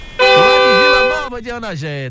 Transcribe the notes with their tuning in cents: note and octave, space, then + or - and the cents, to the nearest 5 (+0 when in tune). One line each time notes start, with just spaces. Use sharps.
G4 +0 B4 +40